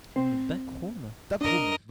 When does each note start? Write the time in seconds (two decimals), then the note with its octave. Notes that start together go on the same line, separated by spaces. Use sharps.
0.16 C4 C5
1.41 D4 A#4 D#5 A#5